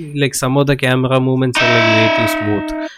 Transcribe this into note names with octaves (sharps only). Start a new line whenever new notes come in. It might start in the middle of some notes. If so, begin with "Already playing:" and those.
D#4 E5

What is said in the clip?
like some of the camera movements are like way too smooth